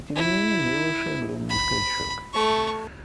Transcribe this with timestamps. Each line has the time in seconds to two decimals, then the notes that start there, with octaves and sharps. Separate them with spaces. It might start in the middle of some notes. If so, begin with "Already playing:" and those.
0.16 E4
1.50 B5
2.33 A3 C#6